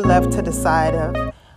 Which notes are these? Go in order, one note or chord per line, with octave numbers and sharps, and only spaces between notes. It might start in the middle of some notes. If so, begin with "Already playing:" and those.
A#1 A#2 G#3 C4 C#5
C#5
D#5